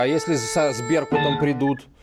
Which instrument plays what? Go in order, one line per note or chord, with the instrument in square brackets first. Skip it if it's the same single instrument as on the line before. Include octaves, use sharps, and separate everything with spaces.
[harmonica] A4
[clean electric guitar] D#2 G#4 A5 [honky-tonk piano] D3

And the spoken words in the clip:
А если со, с Беркутом придут,